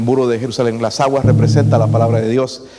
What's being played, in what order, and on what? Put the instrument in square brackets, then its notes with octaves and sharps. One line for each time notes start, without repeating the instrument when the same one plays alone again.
[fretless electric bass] A2 D3 D#3